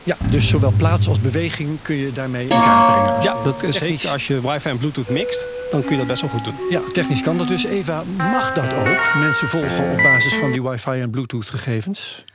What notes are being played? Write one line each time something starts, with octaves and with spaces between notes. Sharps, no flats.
A1 G2
A#3 C#5
B4
C#4
F#4
C4
B3
C4
C3
F#4
A#4
F2
B5
A3